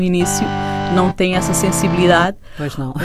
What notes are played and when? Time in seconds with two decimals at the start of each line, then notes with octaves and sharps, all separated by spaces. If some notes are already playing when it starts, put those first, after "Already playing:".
0.20 G2 D3 G3 F#5
1.33 E2 C3 E3 A3 D5